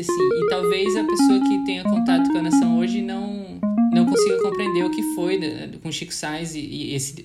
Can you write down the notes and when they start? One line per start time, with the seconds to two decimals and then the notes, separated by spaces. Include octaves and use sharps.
0.09 F4
0.20 F#4
0.31 A#4
0.42 G#4
0.48 A#4
0.52 G#4
0.63 G#4
0.86 F#4
0.97 D#4
1.09 F4
1.19 C#4
1.30 C4
1.41 C#4
1.85 G#3
1.96 A#3
2.08 C4
2.19 C#4
2.30 D#4
2.41 D#4
2.53 C#4
2.63 A#3
3.63 G#3
3.78 A#3
3.93 A#3
4.07 C#4
4.14 A#4
4.19 G#4
4.30 A#4
4.41 G#4
4.52 F#4
4.66 F4
4.81 D#4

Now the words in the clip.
assim. E talvez a pessoa que tenha contato com a Nação hoje não, não consiga compreender o que foi né, com Chico Sainz. E, e esse